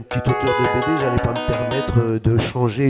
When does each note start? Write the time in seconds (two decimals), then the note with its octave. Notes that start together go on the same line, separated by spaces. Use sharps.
0.11 B2
0.29 F#4 G#4
0.47 B4
0.64 B2
0.82 F#4
1.00 B2 C#4
1.18 B2
1.35 B3 D#4
1.53 G#3
1.71 D#4